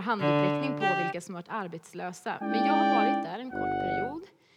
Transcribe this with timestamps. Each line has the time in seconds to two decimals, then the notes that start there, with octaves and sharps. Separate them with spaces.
0.19 D3
0.81 G4
2.41 G#3 C#4 D#4 E4 D5 G5
3.52 G1 F#5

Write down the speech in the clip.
handuppräckning på vilka som varit arbetslösa, men jag har varit där en kort period.